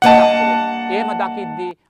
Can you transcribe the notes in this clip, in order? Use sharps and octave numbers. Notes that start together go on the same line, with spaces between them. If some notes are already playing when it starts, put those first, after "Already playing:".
G2 A#3 D#5 F#5 A5